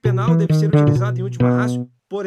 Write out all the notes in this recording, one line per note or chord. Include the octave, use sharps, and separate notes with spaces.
B2
E3
D#3
D3
A#2
B2
B2